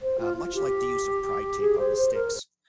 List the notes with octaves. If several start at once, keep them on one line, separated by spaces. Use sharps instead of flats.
C5
F4
F4
G4
G#4
C5
C5
A#4